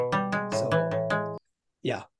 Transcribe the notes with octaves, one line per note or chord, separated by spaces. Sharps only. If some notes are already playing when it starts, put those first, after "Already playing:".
Already playing: B2
G3
G#3
A2
E3
A2
G#3